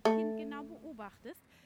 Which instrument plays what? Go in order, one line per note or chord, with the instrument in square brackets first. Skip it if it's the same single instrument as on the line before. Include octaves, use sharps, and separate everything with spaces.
[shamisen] A3